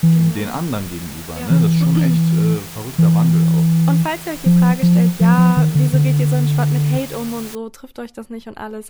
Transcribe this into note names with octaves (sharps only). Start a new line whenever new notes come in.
E3
E3
E3
F3
F3
F3
F3
D#3
D3
D3